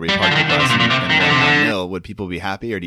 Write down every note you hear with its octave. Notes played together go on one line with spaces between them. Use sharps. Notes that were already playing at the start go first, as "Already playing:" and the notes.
G3
F3
D3
D#3
D3
C3
A#2
A#2
C3
D#3
D3
C3
D3